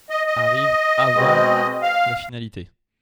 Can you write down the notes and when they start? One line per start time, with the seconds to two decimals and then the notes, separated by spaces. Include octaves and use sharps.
0.10 D#5
0.27 D#5
1.13 B2 G#3 C4
1.83 F5